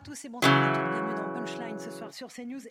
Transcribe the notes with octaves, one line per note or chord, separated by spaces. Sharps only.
C#3 E3 F#3